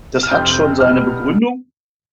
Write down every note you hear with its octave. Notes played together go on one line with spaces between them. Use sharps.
F6
F2 C3 F3 C4 G6
E2 B2 G3 B3 F6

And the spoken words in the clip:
Das hat schon seine Begründung.